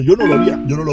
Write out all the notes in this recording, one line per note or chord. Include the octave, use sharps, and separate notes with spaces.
D4
F4
A#3